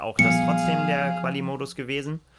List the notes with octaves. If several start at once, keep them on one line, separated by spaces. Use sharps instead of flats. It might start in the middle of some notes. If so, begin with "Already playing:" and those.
A#2 F3 G3 B3 G#4 F5 C#7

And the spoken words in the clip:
auch das trotzdem der Quali-Modus gewesen.